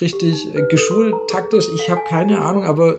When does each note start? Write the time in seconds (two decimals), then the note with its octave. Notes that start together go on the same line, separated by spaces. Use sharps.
0.13 G4
0.33 D#4
0.56 B4
0.77 A4
0.91 C6
1.13 A#5
1.30 G#4
1.53 A4
1.79 F5
1.97 G#5
2.29 G4
2.53 D5